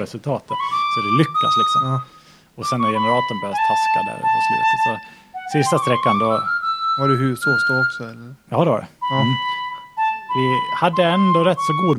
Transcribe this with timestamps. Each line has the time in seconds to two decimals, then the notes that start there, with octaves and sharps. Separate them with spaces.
0.50 B5
0.60 C#6
0.71 D6
1.35 D#6
2.62 D6
2.79 C#6
2.95 B5
3.53 G#5
3.58 A5
4.23 A5
5.34 F#5
5.50 G5
5.66 C6
5.76 D6
5.82 C#6
5.93 C6
6.03 C#6
6.14 D6
6.30 E6
6.46 F6
6.62 E6
7.42 F6
9.02 B5
9.97 A5
10.29 B5
10.93 C6
11.57 C#6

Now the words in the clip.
resultatet. Så det lyckas liksom. Ja. Och sen när generatorn började taska där på slutet. Så sista sträckan då, Var du husås då också? Eller? ja då var det. Ja. Mm. Vi hade ändå rätt så god